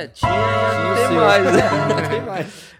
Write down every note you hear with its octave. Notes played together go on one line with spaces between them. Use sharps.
G#2 C#5 E5 F5 B5
D3 B5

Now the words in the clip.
É, tinha e Tinha não tem seu. mais, né? não tem mais.